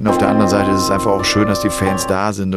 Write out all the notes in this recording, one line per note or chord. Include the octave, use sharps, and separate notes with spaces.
D#3 C4 F4 C5
D5
G4 C#5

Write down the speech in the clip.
Und auf der anderen Seite ist es einfach auch schön, dass die Fans da sind